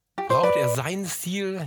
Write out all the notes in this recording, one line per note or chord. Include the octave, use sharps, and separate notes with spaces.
G4
C5
B4 D5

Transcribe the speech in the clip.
Braucht er seinen Stil?